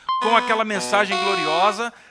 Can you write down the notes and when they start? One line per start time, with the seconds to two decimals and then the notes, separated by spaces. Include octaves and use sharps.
0.09 C6
0.22 B3
0.74 B2
1.11 F#4 F5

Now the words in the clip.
com aquela mensagem gloriosa: